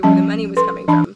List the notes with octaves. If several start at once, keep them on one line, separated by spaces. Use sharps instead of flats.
F3 G3 C#4 A5
A4 B4 C6
E3 D4 A5 B5